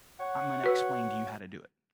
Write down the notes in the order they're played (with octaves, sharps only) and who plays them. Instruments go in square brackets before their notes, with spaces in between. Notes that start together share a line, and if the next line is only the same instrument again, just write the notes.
[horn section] C#5 F#5
[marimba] F#4 B4 E6